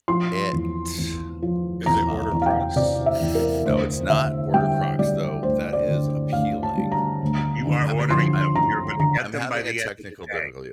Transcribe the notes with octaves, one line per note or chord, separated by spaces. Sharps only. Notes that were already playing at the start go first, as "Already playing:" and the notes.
F3 C6
E2
E2
F3
E2 A#5
E2
F5
G5
C3 D5
E5
E2
A#4
D2 C5
D3 E5
G3 G5
G3 D5
D2 C5
D5
D3
D2 F5
A5
G3
A#5
D2
D3
F3 C6
D3 A#5
D3 A#5